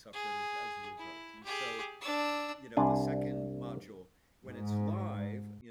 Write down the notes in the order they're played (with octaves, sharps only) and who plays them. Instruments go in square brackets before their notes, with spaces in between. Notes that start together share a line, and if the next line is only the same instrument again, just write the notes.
[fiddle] G#4
E4
G4 G#4
D4 E6
[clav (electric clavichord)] C2 C3 D4 G#5
[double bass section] G#2